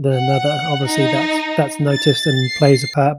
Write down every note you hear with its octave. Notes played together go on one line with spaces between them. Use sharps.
F#5
D#4
A6
C7